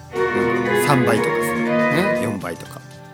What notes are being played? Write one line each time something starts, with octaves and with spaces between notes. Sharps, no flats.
B2 G#3 B3 F4 F#4 A#4
G#4 B4
D#3 A#3 F4 A#4 C#5
B4 D#5